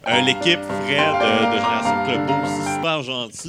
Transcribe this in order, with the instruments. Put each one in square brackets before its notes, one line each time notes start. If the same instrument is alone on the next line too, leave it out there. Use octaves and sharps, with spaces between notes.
[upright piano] G5
G2 F5 A#5
D4
G2
G2 G5 C6
F5
D5 G5
A#3
F5 A#5
A#3
A#5 D6
G2 F5 A#5
D3
F5 A#5
G2
G5